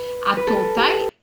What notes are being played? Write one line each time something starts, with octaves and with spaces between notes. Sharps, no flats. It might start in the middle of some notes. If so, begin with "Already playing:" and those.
Already playing: B4
B4
A4
B4
G4